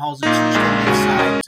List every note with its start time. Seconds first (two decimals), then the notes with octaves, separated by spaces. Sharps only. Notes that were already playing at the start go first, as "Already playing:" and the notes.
0.23 A#2 A#3 D#4
0.54 A#1 A#2 G#3
0.86 D#2 C#3 G#3 C#4 F#4
1.18 G#3 C#4 A#4 D#5